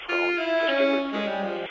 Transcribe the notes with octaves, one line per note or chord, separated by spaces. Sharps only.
F4
E4
C#4
G#3
G3
F3